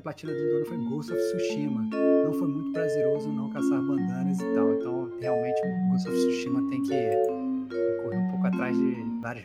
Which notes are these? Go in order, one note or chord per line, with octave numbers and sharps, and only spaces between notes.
F4 A#4
A#3
F4 A4 C#5
A3
C#4 F4 A4 D#5
C#4
A4 D#5
A3
C#4 F4
F#3
A#3 C#4 A4 C#5
F4
A4 D#5 F#5
F#3
C4 F4 A#4
C#4
F#4 A4 C#5 F5
C4
F4 A#4 C#5
F#3
A3 C4 F4
A#3